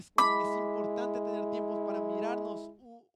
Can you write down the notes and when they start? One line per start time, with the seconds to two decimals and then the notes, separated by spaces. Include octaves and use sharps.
0.18 G#3 E4 B5 D6